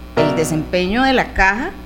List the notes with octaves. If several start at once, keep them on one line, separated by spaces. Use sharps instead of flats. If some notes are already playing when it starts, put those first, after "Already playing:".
B1 A#4 D5 E5